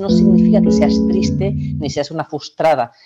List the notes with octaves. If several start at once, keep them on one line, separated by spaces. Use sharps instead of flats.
F3 A3 F4 B4
F#3 A3 C#4 G#4 B4
F2 D3 G#3 B3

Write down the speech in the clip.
no significa que seas triste ni seas una frustrada.